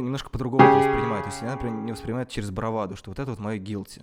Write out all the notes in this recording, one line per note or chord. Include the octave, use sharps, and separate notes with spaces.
C#3 G4 G#4